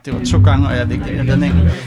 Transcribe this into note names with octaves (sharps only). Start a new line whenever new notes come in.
B3
G2
E2
D4
F#1
B2
F3
E2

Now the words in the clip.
Det var to gange, og jeg er ikke den enkelt.